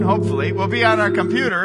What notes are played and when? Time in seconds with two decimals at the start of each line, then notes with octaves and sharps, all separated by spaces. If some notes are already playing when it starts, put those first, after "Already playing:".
Already playing: G#2 F3 A3 G4 G#4
0.08 F4
0.26 G4
0.81 F4
0.89 E4
0.96 F4
1.08 G4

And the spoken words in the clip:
hopefully, will be on our computer,